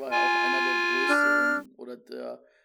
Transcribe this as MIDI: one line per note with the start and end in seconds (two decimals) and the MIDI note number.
0.11 1.13 65
0.11 1.13 80
1.07 1.56 62
1.07 1.56 89